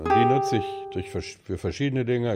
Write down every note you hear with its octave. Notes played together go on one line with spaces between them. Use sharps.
G4 G#4